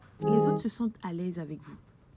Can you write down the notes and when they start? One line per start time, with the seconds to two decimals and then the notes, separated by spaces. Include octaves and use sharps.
0.21 D#3 G3 C4 D#4 G#4